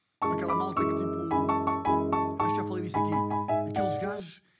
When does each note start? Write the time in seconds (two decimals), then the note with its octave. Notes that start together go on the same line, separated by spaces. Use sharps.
0.22 F#2 E3 G#3 A5 C#6
0.48 B5 D6
0.76 F#2 E3 G#3 C#6 E6
1.31 F#2 E3 G#3 G#5 B5
1.49 A5 C#6
1.67 A5 C#6
1.85 F#2 E3 G#3 G#5 B5
2.12 A5 C#6
2.40 G#2 G#3 A5 C#6
2.94 G#2 G#3 G#5 B5
3.12 G#5 B5
3.30 G#5 B5
3.48 G#2 G#3 E5 G#5
3.76 D5 F#5
4.03 G#3